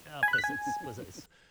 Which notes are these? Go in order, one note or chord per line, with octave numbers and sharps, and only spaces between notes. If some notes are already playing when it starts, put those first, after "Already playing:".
G#5
B5
F#6
B6
G#5